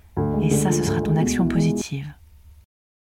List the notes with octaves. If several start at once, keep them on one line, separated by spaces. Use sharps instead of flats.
D2
G#3
D3
F3
D2
G#3
B2
E4
G#3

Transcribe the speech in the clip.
Et ça, ce sera ton action positive.